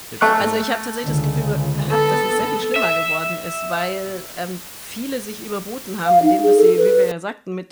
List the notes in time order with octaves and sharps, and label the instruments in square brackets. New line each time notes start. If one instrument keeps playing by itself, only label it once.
[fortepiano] A3 C#6 F#6
[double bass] C#2 [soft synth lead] D3
[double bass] B3 [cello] A4
[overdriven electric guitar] E5
[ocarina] F5
D#4
G#4
A4
B4